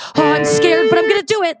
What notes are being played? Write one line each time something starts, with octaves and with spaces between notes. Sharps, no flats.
D3
A4